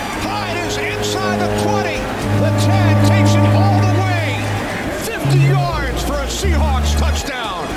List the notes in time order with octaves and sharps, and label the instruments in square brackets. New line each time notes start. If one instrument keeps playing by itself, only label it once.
[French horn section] G#2
G#2
[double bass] G#2 D4
[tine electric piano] C#3
A#1
D2